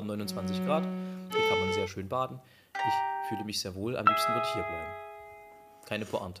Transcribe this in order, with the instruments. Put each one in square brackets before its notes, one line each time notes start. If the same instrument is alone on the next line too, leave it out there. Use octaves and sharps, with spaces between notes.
[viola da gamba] F#3
A4
[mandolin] G4 A#5
[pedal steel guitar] G#4 E5 E6